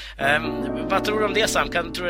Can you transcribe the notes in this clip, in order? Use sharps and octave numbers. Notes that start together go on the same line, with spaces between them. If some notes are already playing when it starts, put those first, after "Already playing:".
A#2 D#4
D4 F#4
A3 C4
D#4
A#2 D4 F#4
F#4 A4
A3 C4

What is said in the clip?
Ehm, vad tror du om det Sam? Kan, tror du